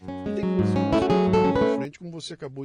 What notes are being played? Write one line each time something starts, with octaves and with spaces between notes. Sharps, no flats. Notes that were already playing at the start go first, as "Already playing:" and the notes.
Already playing: F#2
C#4
G#3
F#3
G#2
C#4
A3 E4
F#4
F#3 G#4
G#2
A4
C#4
B4
A3